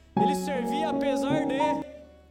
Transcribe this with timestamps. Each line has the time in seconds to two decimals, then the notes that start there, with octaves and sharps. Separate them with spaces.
0.16 F#3 G#5
0.54 A#3
0.92 C#4
1.30 D#3
1.60 A#5